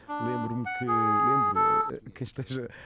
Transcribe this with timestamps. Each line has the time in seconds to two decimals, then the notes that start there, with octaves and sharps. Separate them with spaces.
0.08 D4
0.66 F#5
0.87 G#4
1.55 A4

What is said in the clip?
Lembro-me que, lembro, eh, eh, quem esteja